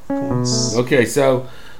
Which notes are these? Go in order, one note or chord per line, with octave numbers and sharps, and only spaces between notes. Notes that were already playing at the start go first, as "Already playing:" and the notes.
C#4
B2
A3